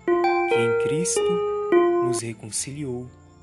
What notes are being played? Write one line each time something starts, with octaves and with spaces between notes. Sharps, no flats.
F4
G5
A#4
G#4
F4